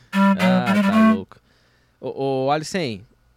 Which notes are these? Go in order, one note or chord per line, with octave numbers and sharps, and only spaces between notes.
G3
F#3
G3
G#3
G3
A3